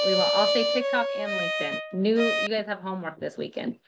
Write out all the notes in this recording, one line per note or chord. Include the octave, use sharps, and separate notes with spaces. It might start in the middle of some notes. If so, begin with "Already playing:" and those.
Already playing: D5
C#5
D#5
D#5